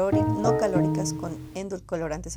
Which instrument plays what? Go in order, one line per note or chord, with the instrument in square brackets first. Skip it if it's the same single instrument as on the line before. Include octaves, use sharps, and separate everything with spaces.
[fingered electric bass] A2 [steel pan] D#4
[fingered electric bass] G#2
A2
[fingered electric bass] C3 [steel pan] A4 D#5 F#5
[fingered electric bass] D#3 [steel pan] D#4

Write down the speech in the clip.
no calóricas con endulcorantes